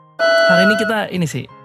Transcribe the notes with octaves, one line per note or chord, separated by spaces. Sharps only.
E5 F#6